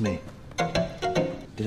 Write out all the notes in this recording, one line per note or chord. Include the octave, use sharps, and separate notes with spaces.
C5
E2 A#4 C#5 F5 F#5 C6
E4 C#5 D5 E5 G5 G#5
F#4 A#4 F5
D#3 F3 B3 C#4 D#4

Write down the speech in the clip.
me. Did